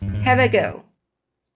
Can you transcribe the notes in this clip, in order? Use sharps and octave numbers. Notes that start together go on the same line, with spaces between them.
G2
F#2
G#2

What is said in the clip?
Have a go.